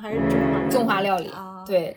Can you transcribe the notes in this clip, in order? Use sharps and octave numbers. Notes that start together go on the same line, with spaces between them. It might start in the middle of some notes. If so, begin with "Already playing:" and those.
D2 C#3 E3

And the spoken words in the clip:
还是中华料理？中华料理啊，对。